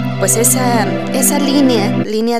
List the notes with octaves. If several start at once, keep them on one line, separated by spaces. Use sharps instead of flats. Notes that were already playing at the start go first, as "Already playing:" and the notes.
Already playing: C3 G3 B3 E5 F5
E5
D5
E4
E4